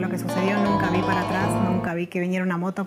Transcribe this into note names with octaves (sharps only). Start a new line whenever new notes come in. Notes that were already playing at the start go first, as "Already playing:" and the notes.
Already playing: A#2 F3 G#3 C#4
D4
C4
F#4
F4
A1 G#2 E3 G3 E4
C#4
C4
B3
A#3
A3
G#3
A1 A2 F3 A3 A#3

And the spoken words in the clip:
lo que sucedió. Nunca vi para atrás, nunca vi que viniera una moto.